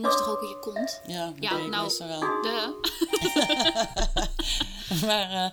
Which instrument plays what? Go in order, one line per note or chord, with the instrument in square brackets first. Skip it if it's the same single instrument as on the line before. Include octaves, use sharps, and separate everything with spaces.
[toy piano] D4 B4 C#5 C6 D6 D#6
E5
F4 A#4 B4
D4 D#4 F#4 G#4 C6 D#6
[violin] G5 A#5